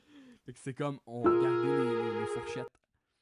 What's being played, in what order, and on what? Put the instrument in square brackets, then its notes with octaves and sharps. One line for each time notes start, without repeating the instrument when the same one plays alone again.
[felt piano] F4 E6 [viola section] G#4 A#4